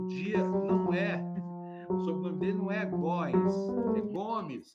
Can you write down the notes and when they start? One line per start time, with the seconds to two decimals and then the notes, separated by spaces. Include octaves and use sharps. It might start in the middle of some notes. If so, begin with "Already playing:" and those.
Already playing: F#3
0.34 F#3
0.52 G3
0.69 F#3
0.86 F3
1.90 F#3
2.41 F#3
2.92 F3
3.33 F#3
3.45 G3
3.69 B3
3.77 A#3
3.87 A3
3.96 G#3